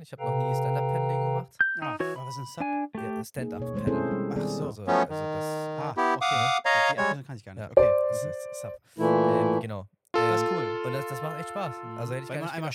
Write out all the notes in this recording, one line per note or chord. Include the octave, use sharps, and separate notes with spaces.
C3 A4 B4 F5 G5 A#5
G6
D#4
E3 F#4 C#5
B5
D4 G#5
A3 G4
A#3 D#4 G#4
B2 C#5
D#3 G3 G#3 C5
C4 C#4 E4 G#4 A4 C5
G3
D#3 G3 B3 G#4 D5
F3 F#3 A3 B3 C#4
D#3
B3 E4 G4
F5 F#5 D6 D#6
C#5 D#5 F5 A#5
G3 G#3 C#5
C5 D5
A#2 E3 A3 E4
F4 A4